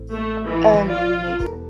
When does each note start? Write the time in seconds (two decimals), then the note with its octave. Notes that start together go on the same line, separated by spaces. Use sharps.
0.11 A3
0.45 E3
0.89 F4